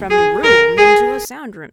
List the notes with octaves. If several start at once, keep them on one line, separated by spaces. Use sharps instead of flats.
G#4
A#4
G#4